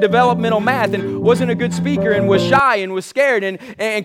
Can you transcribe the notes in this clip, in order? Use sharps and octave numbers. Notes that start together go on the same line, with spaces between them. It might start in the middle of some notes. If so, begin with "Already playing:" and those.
Already playing: D5
F2
F2
G3
A#2
G3
G2
F2
F2
F2
F2
G3 D5
A#2 D5
F3 C5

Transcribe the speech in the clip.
developmental math and wasn't a good speaker and was shy and was scared and, and